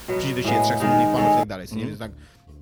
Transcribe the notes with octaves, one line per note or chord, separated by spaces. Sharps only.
B2 F#3 B3
A2 G#3 B3
D#3 G#3 D#4
G#3 D#4 A4 C#5